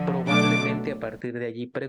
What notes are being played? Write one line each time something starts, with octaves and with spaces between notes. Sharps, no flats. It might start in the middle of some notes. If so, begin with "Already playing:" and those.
Already playing: D3 F3
B2 F#3 A3 D4 D6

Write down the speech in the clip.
Probablemente a partir de allí